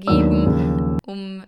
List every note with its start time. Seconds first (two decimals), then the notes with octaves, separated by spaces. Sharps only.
0.07 D#2 D#3 F#3 B3 D4 E6
0.46 D#2 C#3 F3